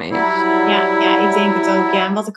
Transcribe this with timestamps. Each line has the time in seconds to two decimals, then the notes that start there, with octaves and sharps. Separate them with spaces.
0.11 F#3 G3 E4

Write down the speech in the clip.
is. Ja, ja, ik denk het ook. Ja, en wat ik